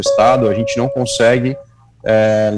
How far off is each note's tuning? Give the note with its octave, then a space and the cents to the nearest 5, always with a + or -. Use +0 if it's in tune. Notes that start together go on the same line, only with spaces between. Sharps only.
C#5 +5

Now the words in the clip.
estado, a gente não consegue é,